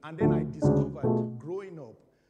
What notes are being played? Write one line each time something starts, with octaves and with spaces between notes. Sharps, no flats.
D2 D3 F3 A3
D2 C#3 G#3 D4
B2 A3 F4 G#4